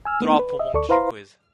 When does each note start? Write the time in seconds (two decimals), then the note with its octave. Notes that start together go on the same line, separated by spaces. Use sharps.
0.05 G#5 E6 F6
0.21 A3 B3 D4 D#4
0.39 B4
0.59 D#5 E5
0.74 D2 A4 D5 C#6
0.89 E4 B4 C5 F5 A#5 C6